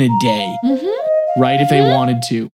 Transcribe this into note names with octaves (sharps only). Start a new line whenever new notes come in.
A#5
F5
C5
F5
D#5
F5